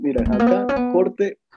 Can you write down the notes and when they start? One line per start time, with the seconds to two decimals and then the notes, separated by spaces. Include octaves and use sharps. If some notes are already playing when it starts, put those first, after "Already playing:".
0.18 B3
0.26 A#3
0.32 G#3
0.39 A#3
0.47 B3
0.69 C#4
0.76 B3